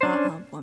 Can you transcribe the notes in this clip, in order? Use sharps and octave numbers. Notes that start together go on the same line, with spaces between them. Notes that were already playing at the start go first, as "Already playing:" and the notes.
C#4 D4 C5